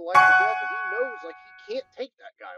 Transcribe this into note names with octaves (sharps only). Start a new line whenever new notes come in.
F#5 G#5 C#6 F#6 C#7